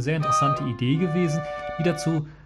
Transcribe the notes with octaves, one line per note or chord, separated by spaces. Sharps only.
D#5 G5
F4
D5 F#5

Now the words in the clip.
sehr interessante Idee gewesen, die dazu